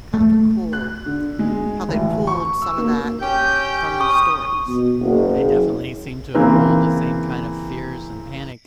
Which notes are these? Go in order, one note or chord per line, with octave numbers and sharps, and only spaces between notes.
A3
F#6
D3
G#3
A1
C#6
E6
A#3
C#4 G4 G5 G6
C#6 D#6
B2
F#1
C#3 E3 A#3 C4